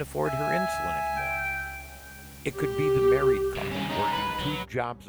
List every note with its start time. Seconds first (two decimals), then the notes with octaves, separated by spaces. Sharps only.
0.25 E5 G#5
1.17 G5
2.55 G4
3.56 G2 C#3
3.72 D#3 C#4
3.90 G#3 D#4
4.13 B4
4.41 F#3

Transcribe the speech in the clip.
afford her insulin anymore. It could be the married couple working two jobs